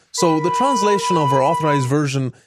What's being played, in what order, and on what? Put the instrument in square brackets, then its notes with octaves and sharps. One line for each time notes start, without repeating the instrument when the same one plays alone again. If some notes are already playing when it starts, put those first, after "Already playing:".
[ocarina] A#4 [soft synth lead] B5